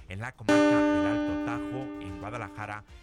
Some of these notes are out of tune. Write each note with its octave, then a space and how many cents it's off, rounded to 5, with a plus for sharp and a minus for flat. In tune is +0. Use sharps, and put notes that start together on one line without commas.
D4 +20 G4 +40